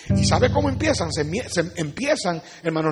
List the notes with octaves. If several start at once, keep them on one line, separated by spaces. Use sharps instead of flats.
E2 G#2 C#3 G3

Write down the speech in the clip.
y ¿sabe cómo empiezan? Se, empiezan, hermano